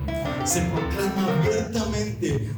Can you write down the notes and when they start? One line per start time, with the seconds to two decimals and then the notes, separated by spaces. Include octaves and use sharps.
0.08 E4
0.25 C3 F3 A3 C4 D4
0.40 G4
0.50 F4
0.76 C3 F3 A3 C4 A4
1.26 C3 F3 A3 C4 A#4
1.45 C5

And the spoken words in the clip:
se proclama abiertamente,